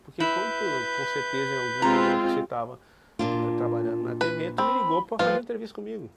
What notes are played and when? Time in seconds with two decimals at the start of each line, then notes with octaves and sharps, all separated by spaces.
0.20 E4 B4 G6
1.82 G#3 C4 F4 A#5
3.19 A#2 D4 F4
4.21 B4
4.58 C4 B5
5.19 F3 G3 F4 B4